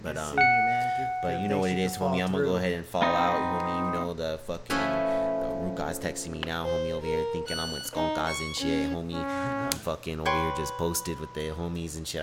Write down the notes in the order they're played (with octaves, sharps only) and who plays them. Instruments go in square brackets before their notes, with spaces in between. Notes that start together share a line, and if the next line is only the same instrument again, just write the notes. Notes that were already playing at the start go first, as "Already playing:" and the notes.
[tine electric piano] F#5 C#7
[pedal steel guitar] B3 C4 D#4
[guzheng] F3 A3 C#4 E4 B4 G#5
[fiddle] C5
A#4
F#6
D#4
C#6
C#4
[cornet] C#4
[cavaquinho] B4 C#5 G5 C6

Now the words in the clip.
But, Good um, seeing you, man. Good, But good you know what it is, homie. I'm gonna go ahead and fall out, homie. You know the fucking the root guys texting me now, homie, over here thinking I'm with skunk guys and shit, homie. I'm fucking over here just posted with the homies and shit.